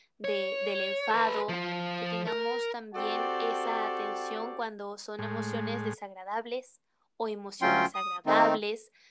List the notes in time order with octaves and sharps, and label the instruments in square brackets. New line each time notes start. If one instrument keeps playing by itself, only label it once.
[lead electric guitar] C#5
A4 B4
F3 F4
A#4
[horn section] C4 F#4 G4 A4 D5 A5
[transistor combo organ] A2 G#3
[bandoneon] D2 F#3 C#4 F4 G5 C6
D#6
D#3 A3 C4 D#4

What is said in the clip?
del enfado, que tengamos también esa atención cuando son emociones desagradables o emociones agradables.